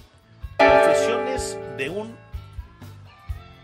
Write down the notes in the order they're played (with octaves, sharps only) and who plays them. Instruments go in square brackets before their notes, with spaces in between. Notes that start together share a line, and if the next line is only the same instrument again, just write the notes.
[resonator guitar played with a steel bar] G3 C#4 A4 D5 E5 G#5